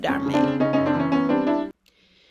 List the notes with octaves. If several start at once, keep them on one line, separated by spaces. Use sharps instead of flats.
F2 C#4
C#3
C4 D4
C#3
C#3 C#4 D#4
F#2 C#4 D#4
C4 D4
E3 C#4
B3 C#4
G3 C4 D4
D4 E4